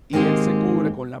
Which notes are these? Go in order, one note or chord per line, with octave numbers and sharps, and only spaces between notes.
G#2 D#3 G#3 A#3 C4 G4